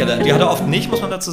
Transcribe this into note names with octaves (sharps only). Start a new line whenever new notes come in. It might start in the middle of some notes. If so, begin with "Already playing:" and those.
Already playing: A#2 F3 C4
G#4
C#3 F#3 A#3
A#4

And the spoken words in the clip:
hat er. Die hat er oft nicht, muss man dazu